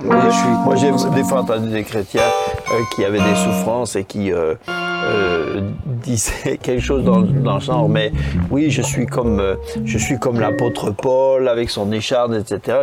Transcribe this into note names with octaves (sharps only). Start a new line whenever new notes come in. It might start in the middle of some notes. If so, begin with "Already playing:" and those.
F#3 A#3 C#4 F5
G4 A4 B4 D5 G5 A5
F#5 C6
F#2 D#4 F4
F3 F4 C#5 F6
D5
B1
F#3
C#3
D#3
C#2
F2
C#3
C#2 A#4
C3 A3
F#5
B2 D4 F#4 C5 C#5 A#6